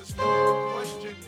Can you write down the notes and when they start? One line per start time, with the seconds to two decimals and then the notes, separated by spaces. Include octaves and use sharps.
0.18 C#3 G#3 C#4 C5